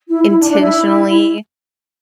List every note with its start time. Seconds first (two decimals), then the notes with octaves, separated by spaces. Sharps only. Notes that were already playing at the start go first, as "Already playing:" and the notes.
0.08 E4
0.23 E4
0.39 D4
0.50 D4
0.60 E4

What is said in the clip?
intentionally,